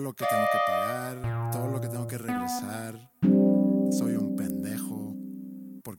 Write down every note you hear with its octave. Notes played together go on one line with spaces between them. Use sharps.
D5 D#5 F5
A#2
B3
F3 G3 C4 D4